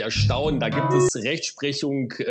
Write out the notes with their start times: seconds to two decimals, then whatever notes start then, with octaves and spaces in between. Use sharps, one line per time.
0.15 G#2 D3
0.29 E4
0.45 D#3
0.72 C#3 E4
0.89 F#4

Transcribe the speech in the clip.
erstaunen. Da gibt es Rechtsprechung